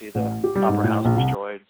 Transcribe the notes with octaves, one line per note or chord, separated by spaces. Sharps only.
A1
G4
G3
G#2
A2
A#1
C2